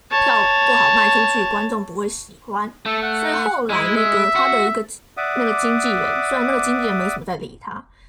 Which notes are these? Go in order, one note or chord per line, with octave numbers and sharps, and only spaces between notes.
C#5 A5
A3 A4
F#5
G#3 E4
E5
F#4
D5 E5 F#5 D6 D#6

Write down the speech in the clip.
票不好卖出去，观众不会喜欢，所以后来那个他的一个那个经纪人，虽然那个经纪人没什么在理他，